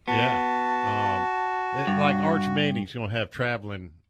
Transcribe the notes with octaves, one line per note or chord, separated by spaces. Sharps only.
B3 F#4 A5
G2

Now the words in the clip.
Yeah. Um, it- like Arch Manning's going to have traveling